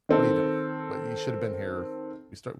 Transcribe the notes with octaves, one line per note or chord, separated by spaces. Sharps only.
D#3 C4 A4